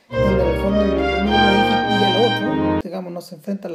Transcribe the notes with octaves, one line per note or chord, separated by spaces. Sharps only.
C2 A#2 G3 A#3 D#4 C5
C#5
C#2 C#3 G3 C#4 D#5
F5
A#2 F3 A#3 D#4 G5
A#2 G#3 C4 D#4 G5
F2 D#3 G#3 C4 D#4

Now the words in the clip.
donde en el fondo ninguno de los ejes pilla al otro, digamos, no se enfrentan